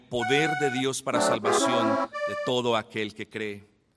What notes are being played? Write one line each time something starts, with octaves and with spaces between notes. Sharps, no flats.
F#5
F#3 A3 C4 D4
G#3 B3 F4 G4 G#4
C4 C#4 E4
D5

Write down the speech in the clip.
poder de Dios para salvación de todo aquel que cree.